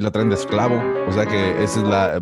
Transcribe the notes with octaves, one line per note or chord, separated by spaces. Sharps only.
C3
C#4
E3
G#3
C3
C#4
E3
G#3
E3
C#4
G3
A#3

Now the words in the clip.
la traen de esclavo. O sea que ese es la,